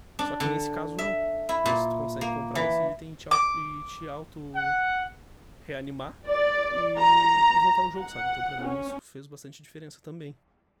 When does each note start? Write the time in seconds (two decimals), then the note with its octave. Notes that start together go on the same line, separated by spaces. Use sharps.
0.19 D4
0.40 D3
0.99 E5
1.49 E4
1.66 A#2
2.21 A#3
2.55 E3
3.31 D6
4.55 F#5
6.29 D5
6.98 A#5
7.99 F#5
8.63 C#4